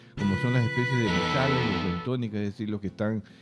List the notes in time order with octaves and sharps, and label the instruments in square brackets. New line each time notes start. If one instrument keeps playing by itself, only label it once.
[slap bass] C#3 F3 [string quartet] B4
[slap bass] E2 [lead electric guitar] B3 D#4 [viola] A4 A5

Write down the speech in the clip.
como son las especies demersales, los bentónicas, es decir, los que están